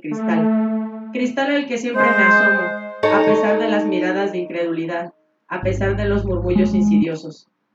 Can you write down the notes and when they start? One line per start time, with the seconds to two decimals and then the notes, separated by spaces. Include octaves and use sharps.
0.11 A3
1.94 G#3 C5
3.03 D#4 A4 C#5
5.62 G#1
6.56 G#3